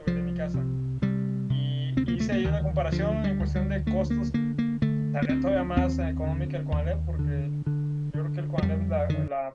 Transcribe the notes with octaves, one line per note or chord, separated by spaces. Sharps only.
C2 F3
C3
C3 G3
C3
D2 C4
A#3
A3
A#3
D2 D#3
D3 F3
G3
D2
G3
D3 A3
A#3
D3 A#3
A#3
D3 A3
A#3
D2 C4
D#2 C4
D3
D#2
D3
D3
D3
F3
F2 G3
D3 D#3